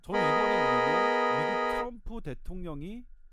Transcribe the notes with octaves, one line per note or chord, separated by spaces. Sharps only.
B3 G#4 A#4 D#5 B5